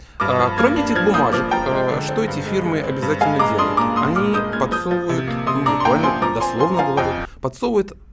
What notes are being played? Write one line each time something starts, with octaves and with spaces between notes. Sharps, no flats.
G2 D6 F6
F3
A#3 F6 G#6
D4
F3 F6 G#6
A#3 D#6 G6
F3 D6 F6
F3 G5 A#5
G#3
D3
C4
G2
G#3
G#3
C4
G2
G#3 F5 G#5
G#3 A#5 D6
D4 C6 D#6
A#2 A#5 D6
A#2 C6 D#6
A#2 D6 F6
G#3 D#6 G6
A#2 F6 G#6
F3 D#6 G6
F3
C3
A#3
C3 C6 D#6
D4 A#5 D6
C6
A#3 G5 A#5
F3 G#5 C6
F3 A#5 D6
C4 G#5 C6
F3 G#5 C6
A#5
F3 F5 G#5
F2 D#5 G5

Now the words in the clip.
А, кроме этих бумажек, а, что эти фирмы обязательно делают? Они подсовывают, ну, буквально дословно говорю, подсовывают